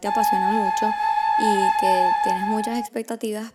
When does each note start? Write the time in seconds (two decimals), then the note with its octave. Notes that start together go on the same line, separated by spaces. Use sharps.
0.06 G#5 A5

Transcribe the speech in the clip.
te apasiona mucho y que tienes muchas expectativas,